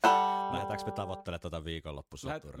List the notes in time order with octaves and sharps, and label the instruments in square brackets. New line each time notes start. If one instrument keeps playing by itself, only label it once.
[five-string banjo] G3 A4 F#5